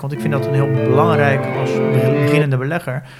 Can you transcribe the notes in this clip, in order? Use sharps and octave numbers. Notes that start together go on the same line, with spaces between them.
A2 F4
A4 E5
A2 E4
A4 D5
C4
G4 D5 G5
C3 A#3
F4 A4 C5
C3 A3
D4 A4 E5
D3 D4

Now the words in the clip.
Want ik vind dat een heel belangrijk als be- beginnende belegger.